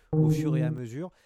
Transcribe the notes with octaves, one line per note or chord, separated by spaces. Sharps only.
D#3
D3
D#3